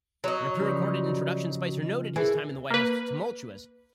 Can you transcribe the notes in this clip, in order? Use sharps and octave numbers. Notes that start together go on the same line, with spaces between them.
F#3 D#4
C#3 F3 G4 B4 D5
F4 D#5
E3 G#4 A#4 G#5
A#3 B4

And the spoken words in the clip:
In a pre recorded introduction, Spicer noted his time in the White House was tumultuous